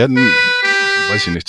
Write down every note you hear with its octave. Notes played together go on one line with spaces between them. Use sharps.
B4
G4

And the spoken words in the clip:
hätten, weiß ich nicht,